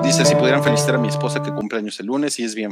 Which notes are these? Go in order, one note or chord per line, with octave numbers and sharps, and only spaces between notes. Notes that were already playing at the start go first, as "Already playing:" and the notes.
Already playing: E3 G3 E4
D3 D4
D3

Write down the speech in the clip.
Dice: Si pudieran felicitar a mi esposa que cumple años el lunes y es bien